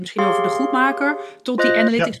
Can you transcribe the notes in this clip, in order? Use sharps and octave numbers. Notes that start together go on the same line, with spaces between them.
G4 G#4 C#5 F5 C6
F4 C5 D#5 F#6 A#6